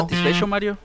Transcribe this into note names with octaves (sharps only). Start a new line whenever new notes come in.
F3